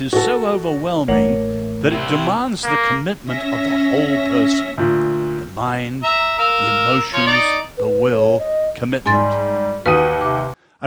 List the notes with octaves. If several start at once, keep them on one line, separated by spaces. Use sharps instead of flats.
F#4 A4
A1 A3 A#3 C#5 F#5
C3 E4
A#3
C#4 E5 A#6
D2 A#2
E5 A#5
A#4 F5 E6
F3 C#5
D#4 D5
B4
C#5
D#5
G#2 G3 G#5 C6 A6
D#2 F#4 B4 F#5 D#6 D#7
C3 D6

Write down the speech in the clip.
is so overwhelming that it demands the commitment of the whole person the mind, the emotions, the will, commitment. I